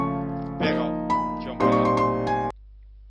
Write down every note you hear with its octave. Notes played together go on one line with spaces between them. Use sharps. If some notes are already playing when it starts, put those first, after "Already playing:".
Already playing: C#3 F3 A3 C#4 C#6
F3 A#3 D#4
B5
A#2 G3 C4 D#4 C6
C#6
C6
C6
G#5